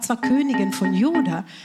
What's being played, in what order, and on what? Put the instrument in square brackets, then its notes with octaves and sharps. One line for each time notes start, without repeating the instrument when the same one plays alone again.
[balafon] C4
C4
C4
C4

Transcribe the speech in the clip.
zwar Königin von Juda,